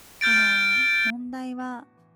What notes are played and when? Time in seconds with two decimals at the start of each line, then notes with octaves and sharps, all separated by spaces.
0.21 F6 G6 A6 D7